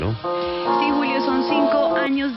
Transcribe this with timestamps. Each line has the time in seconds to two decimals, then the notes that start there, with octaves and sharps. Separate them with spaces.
0.24 F3
0.65 A#3 C#4 F4
1.07 F3
1.49 A3 C#4 E4
1.90 F3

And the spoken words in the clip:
¿no? Sí, Julio, son cinco años